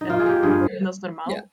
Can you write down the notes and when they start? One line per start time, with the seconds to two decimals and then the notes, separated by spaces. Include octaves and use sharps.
0.01 D#4
0.10 A#3 F4
0.19 G#4
0.26 G4
0.43 G2 G#4